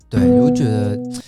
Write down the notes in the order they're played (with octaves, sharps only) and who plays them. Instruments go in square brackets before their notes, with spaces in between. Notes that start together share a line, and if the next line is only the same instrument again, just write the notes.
[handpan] B3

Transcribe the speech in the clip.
对，我觉得，